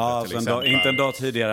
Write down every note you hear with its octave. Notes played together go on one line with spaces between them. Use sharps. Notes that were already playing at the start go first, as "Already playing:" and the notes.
C7 F7 F#7